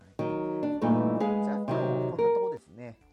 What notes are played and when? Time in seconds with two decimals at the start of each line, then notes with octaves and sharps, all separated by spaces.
0.19 D#3 F#3
0.63 D4
0.81 G2 A#2 E3 A3 D#4
1.20 G#3 G#4 B4 F5
1.68 C3 D#3 F#3
2.19 A#4